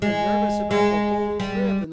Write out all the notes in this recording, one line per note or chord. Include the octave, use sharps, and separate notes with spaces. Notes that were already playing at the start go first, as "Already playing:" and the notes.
G#3
G#3
G3